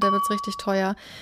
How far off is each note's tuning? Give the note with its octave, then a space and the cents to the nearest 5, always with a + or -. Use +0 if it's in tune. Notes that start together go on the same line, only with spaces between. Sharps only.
C#6 +40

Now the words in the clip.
da wird's richtig teuer.